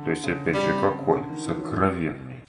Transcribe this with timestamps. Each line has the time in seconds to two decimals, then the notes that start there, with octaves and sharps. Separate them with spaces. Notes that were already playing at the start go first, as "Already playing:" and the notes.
Already playing: D3
0.24 C#3
0.54 C3 G3
0.69 C3
0.84 D3
0.99 C#3
1.14 D3
1.29 D#3
1.44 E3
1.58 F#3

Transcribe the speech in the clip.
То есть, опять же, какой? Сокровенный.